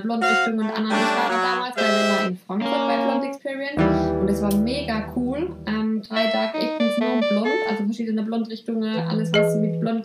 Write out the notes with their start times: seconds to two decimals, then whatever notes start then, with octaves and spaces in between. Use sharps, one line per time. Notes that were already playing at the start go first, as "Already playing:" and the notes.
0.21 F#4 C5 F5
0.61 A3
0.90 G3 A3 C#4 D4
1.28 F#3
1.77 G#3 G4 C5 E5
2.62 A#3 C#4 A#4
3.77 D#2 E3 G3
6.16 E5
6.54 D#4
6.80 D5
7.01 A3
7.21 D5
7.45 A4
8.95 E3
9.34 G#4 D#5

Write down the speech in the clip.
Blondrichtungen und anderen. Ich war damals bei Villa in Frankfurt bei Blond Experience und es war mega cool. Ähm, drei Tage echt ging's nur um Blond, also verschiedene Blondrichtungen, alles was mit Blond